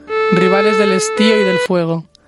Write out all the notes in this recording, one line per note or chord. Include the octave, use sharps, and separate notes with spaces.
A4
B4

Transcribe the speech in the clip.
rivales del estío y del fuego,